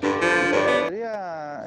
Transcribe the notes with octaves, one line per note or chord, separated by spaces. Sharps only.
G2 D4 A4
F3
G2 C#5 D5
B3